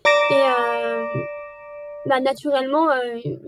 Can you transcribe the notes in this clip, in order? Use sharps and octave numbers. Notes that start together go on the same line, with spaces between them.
D5 A#5 D6 A#6 D7 E7